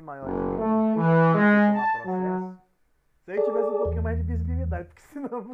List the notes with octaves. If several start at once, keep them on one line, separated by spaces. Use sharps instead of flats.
F#1
A3
E3
G#3
A5
F#3
G#4 A4 D5
E2